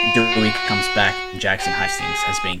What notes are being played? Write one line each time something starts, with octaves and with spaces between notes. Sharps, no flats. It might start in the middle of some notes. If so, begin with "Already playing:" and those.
Already playing: F4
F#4
G4
G#4